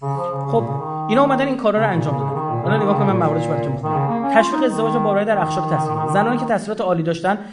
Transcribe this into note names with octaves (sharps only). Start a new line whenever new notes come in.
C#3
F3
C#3
C#3
A#2
C#3
D#3
C#3
A#2
C#3
C#3
C#3
D#3
A#2
C#3
D#3
C#3
A#2
D#3
C#3
A#3
C#4
F4
D#4
D#3
D#3